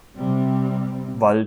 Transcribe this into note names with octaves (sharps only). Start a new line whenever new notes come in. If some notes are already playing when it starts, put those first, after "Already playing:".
C3 G3 C4